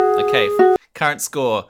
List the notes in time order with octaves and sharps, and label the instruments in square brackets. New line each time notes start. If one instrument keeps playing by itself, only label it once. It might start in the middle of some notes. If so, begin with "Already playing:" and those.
Already playing: [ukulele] F#4 [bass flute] G#4
[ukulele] F#4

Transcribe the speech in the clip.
Okay. Current score.